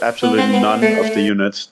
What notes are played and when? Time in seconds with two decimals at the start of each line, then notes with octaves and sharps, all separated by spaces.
0.23 B3
0.38 C4
0.53 B3
0.82 A3
1.02 A3